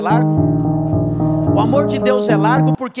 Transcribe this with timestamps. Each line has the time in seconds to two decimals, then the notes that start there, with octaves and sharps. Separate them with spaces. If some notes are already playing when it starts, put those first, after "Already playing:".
Already playing: G#3
0.10 D#3
0.37 A#1
0.65 D#3
0.92 A#1
1.20 D#3
1.47 A#1
1.74 G#3
2.02 G#3
2.29 D#3
2.57 D#3